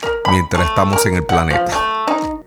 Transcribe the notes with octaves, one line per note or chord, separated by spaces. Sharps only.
A#4
B5
A3
A#4
F#5
F3
A3
D#4